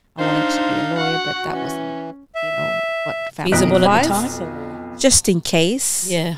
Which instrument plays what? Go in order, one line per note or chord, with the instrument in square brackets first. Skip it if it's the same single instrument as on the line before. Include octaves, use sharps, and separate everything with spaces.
[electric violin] D4 D#4 [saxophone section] F4 C5 [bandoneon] F5
[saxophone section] F#4 [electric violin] F#5
[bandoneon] E3 [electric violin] C#4
[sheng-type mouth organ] E5
[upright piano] B1 F2 D#5 F#6 B6 D7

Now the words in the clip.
I wanted to be a lawyer, but that wasn't, you know, what family Feasible at the time? Or? Just in case, Yeah.